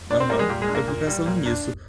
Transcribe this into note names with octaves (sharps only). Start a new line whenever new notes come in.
A#2 D4 D5
C4 C5
G3 A#3 A#4
G#3 G#4
A#2 G4
G#3 G#4
D4
A#3 A#4
A#2
G3
A#2
D4